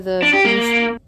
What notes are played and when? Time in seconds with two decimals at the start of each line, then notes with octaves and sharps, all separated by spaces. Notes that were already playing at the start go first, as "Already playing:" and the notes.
0.22 D4
0.34 G4
0.45 A#3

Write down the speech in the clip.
the BC,